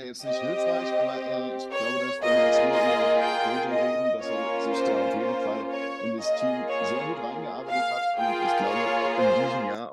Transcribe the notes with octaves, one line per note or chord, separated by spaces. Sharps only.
C4 G4 D#5
C#5
A#3 F4 G#4 D#5
D#5
G5
D#5
A#3 C#4 F4 C#5
C5
C5
C#5
A#3 F4 G#4 D#5
C#5
F5
A#3 F4 G#4 G5
C#5
C5